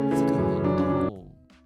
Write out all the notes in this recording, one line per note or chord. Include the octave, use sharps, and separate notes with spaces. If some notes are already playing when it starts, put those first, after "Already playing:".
Already playing: C#3 A3 C#4
E3
F#2
F#3 D4
C#4
F#3 D4